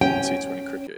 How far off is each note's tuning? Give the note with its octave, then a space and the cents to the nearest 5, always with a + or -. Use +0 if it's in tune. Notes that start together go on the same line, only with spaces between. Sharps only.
C#4 +0 G5 +0